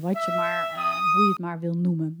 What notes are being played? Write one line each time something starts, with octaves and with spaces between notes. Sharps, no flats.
E5
D#6